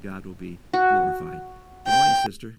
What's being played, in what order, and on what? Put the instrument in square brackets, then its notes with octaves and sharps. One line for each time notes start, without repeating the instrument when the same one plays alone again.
[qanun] F#4
[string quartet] G5